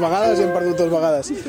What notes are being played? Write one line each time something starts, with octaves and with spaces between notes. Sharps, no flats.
F4 C5